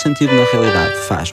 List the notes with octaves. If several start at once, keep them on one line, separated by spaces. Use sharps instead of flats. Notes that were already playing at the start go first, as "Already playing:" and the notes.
Already playing: E5
B4 D5
G4